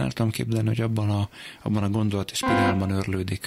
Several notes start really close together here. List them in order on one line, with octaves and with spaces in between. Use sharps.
C4 B3 F4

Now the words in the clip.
el tudom képzelni, hogy abban a, abban a gondolati spirálban örlődik